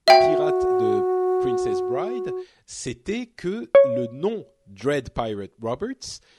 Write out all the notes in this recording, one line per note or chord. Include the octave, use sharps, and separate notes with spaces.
F#4 E5 G5
C#5